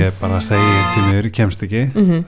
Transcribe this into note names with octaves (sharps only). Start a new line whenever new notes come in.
A3
A#2 F3 F4 A5 C6 D#6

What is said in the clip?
ég bara segi því ég kemst ekki Mhm.